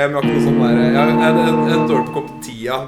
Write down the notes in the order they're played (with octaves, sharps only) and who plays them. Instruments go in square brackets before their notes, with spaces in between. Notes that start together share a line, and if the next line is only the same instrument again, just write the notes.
[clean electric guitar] A#2 [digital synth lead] D3 [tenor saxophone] D#3
[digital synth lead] A5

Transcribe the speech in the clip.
Jeg har ikke noe sånn der, jeg, jeg, jeg, jeg er dårlig på å komme på tida.